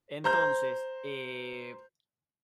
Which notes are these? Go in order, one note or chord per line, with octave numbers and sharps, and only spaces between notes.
C5 A#5 G6